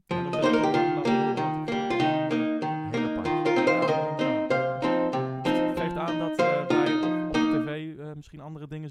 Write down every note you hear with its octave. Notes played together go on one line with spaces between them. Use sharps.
F3
D#5
A#3 D#4 C5
A#4
G4
D#3 F4
G3 A#3
D#3
G3 A#3
F4
D#3 D#4
A#3 D#4
D#3
A#3 D#4
D#3 F4
F4 A#4
C4 D#4
C5 F5
C5
D#3 A#4 D#5
C4 D#4
C3 C5 F5
F3 C4 D#4
C3
F3 C4 D#4
F3
D#4
F3 C5 F5
D#4 F4
D#4
F3
A#3 D#4